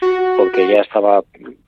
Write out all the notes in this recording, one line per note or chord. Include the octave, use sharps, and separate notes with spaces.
F#4
F#4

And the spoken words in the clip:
porque ya estaba